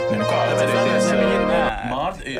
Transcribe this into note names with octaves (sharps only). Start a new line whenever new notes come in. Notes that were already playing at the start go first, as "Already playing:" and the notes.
Already playing: A#2 C5
D#5
G3 A#3
D#5
A#2 C5
G3 A#3